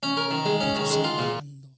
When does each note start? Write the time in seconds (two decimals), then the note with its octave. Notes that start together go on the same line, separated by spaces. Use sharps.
0.03 C#4
0.17 A#4
0.31 D#3
0.45 G#3
0.60 C#4
0.76 D#3
0.90 G#3
1.04 F4
1.18 A#2